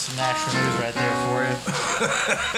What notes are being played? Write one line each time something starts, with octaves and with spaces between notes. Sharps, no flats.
D#4
C2 F2 A#3 F4 A4
B2 C#4 F#4 C5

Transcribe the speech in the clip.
some national news right there for you.